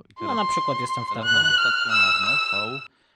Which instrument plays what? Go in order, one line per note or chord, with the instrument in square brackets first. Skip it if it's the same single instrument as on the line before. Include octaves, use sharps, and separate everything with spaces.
[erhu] C6
F#6
F6
E6
E6